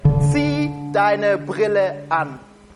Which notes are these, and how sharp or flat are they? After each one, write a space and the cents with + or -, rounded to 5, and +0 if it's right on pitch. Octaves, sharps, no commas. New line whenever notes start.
D3 -25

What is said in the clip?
zieh deine Brille an.